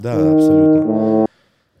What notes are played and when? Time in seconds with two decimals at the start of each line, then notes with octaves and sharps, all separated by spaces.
0.13 D#3
0.85 A2